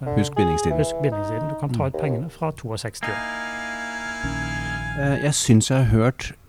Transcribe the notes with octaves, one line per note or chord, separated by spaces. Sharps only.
D3
G#4
E3
D#4
D#2
A#3 D#4 E4 F5 G#5 F6
A#1 D#3 C#4